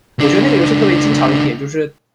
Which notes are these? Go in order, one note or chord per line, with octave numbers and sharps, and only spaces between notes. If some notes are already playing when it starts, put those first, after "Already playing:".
C#2 D4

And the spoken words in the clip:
我觉得那个游戏特别精巧的一点就是，